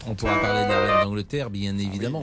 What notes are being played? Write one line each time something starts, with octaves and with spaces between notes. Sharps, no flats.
E3 G3 D#4 E4
B3 F#5
D#4 F4 F#4 A#4 C5
F4 D5 D#5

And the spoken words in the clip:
On pourra parler de la reine d'Angleterre, bien évidemment.